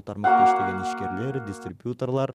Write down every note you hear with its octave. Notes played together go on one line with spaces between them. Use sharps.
A#3 F#4 F5 F#5